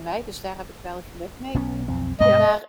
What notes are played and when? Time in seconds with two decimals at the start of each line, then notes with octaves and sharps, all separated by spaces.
1.54 B1 B3 C#4
1.88 B1 F2 C4
2.20 G2 B2 G#3 D#5